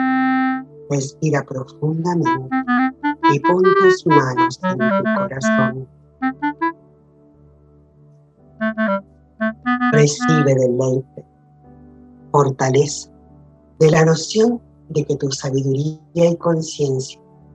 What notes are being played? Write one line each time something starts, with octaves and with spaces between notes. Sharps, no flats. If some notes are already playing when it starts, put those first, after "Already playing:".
Already playing: C4
E4
C4
B3
C4
D4
E4
E4
G4
G4
F#4
E4
E4
F#3
A3
G3
A3
G3
A3
C4
D4
E4
A3
A3
G3
A3
B3
B3
A3
B3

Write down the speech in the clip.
Respira profundamente y pon tus manos en tu corazón. recibe deleite, fortaleza, de la noción de que tu sabiduría y conciencia